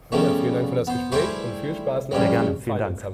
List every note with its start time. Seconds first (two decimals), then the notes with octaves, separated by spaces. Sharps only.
0.12 C#3 F3 G3 A3 B3
0.87 B3 C5
1.12 G3 A3 E4 G#4 B4 C5
2.11 A#1 G2 C#3 G3 G#3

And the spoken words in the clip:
Junger, vielen Dank für das Gespräch und viel Spaß noch Sehr auf gerne. dem vielen Finance Dank.